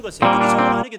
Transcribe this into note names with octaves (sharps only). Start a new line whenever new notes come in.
A#2 G3 A#3 C4
D4
C4